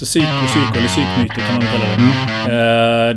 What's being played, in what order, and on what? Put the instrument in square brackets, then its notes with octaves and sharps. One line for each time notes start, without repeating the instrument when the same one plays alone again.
[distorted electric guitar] D#3
C#3
C3
A2
F#2
G#2
A2
G#2
F#2
G#2
C3
A2